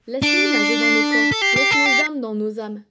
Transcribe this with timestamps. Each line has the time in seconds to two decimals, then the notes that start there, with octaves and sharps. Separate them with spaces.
0.22 D4 D7
0.52 C7
0.82 C7
1.12 B6
1.32 A4
1.41 G4 C7
1.56 G4
1.71 A4
1.86 G4